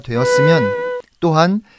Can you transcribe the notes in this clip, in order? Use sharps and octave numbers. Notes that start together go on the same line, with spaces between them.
B4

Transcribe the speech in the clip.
되었으면 또한